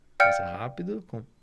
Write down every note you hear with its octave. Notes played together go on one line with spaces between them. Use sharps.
D5 F5 G5 F6 G6 C#7